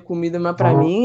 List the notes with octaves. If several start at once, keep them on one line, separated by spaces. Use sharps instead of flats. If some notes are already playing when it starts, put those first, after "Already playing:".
B2
C#3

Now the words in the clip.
comida, mas para mim